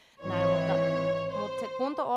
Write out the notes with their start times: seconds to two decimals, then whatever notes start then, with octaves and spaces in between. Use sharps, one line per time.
0.23 G#1 G#2 E3 C4 C#5
1.31 C5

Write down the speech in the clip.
näin, mutta, mutta se kunto